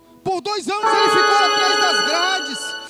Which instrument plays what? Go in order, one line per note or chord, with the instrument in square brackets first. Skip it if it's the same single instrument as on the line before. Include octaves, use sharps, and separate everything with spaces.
[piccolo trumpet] G#4 [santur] A4 C#5 [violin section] F#6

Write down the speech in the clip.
Por dois anos ele ficou atrás das grades.